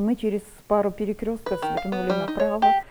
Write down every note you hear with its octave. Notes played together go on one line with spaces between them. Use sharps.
B4
D#3
F5
B3
G3
D#4
C#5
G4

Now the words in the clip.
мы через пару перекрестков свернули направо,